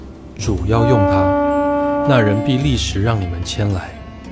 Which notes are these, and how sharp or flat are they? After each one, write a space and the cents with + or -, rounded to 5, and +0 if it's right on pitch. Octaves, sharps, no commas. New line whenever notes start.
D4 -30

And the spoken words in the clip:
主要用它，那人必立时让你们牵来。